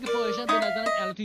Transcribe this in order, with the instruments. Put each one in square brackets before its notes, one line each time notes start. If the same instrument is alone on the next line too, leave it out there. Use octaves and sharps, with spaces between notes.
[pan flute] A#4 [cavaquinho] D5
[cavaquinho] D#4 C#5 D#6 [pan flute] E5
[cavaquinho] F5
D#5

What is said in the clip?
که فاحشن به نظرم الان تو